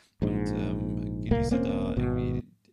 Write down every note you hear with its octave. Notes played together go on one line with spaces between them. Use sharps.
A#1 G#2
D1 C2 A#3
E1 A#3 C4 C#4
G#1 B2